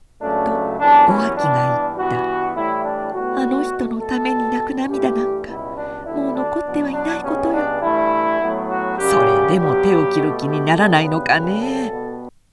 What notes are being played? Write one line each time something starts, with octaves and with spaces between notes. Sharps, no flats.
C#2 C#3 F#3 A3 D4
F#2 E3 G3 B3 D4
C#4
G2 E3 G3 B3 D4
G2 E3 B3 F#4
A2 E3 G3 E4
D4
A2 G3 B3 F#4
B2 A3
A4
B2 G3 B3
G2 E3 A3 G4
C#2 B2 G3 E4
D4
D2 D3 G3 B3 E4
D4
E2 B2 F#3
D4
C#2 C#3 G3 B3 C#4
D4
G2 E3 A3 E4
A2 F#3 B3
F#4
F#2 C#3 G3 G4
G2 F#3 B3 G4
B2 A3
G4
E2 C#3 G3 B3 A4
B4
F#2 C#3 G3 B3
A4
B2 G3 B3